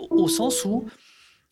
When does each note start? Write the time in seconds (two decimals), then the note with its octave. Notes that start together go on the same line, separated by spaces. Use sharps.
0.11 E4
0.41 B4
0.71 A3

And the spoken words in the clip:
au- sens où